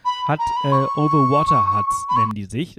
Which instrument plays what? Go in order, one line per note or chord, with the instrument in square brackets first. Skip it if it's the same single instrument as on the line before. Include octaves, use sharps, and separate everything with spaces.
[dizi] B5
A#5
B5
C#6
B5
C#6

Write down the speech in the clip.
hat äh, Overwater Huts, nennen die sich.